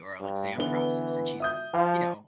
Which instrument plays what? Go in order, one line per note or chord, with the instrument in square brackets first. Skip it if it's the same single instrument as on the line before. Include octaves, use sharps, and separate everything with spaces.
[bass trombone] G2
[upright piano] D3 B3 G7 [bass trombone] E3
[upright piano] E5 D#6 G6
[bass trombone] F3 [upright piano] F5